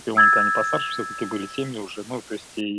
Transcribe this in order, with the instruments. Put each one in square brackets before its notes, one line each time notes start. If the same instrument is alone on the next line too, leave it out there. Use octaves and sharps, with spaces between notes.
[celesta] E6 G#6 A6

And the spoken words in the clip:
Пионика, они постарше все-таки были, семьи уже, ну, то есть и